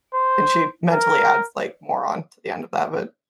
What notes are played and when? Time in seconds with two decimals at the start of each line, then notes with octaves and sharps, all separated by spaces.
0.14 C5
0.91 A#4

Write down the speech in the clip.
and she mentally adds like moron to the end of that, but not